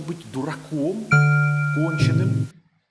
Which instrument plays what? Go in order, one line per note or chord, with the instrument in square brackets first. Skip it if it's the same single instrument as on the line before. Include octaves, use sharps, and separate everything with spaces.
[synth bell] D3 F6 D7
[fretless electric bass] A2 C3 D#3